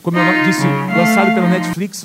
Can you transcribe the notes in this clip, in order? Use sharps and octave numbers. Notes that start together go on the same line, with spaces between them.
D#4 F4
C#3 F#3
A3 F5
F3 D#4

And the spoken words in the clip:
como eu disse, lançado pela Netflix,